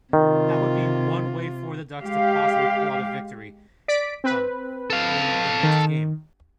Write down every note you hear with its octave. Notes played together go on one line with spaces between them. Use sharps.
C3 D#3 F4
G#3 G4 F5
D5 B6 D7
C4 B4
A4 F5
D#3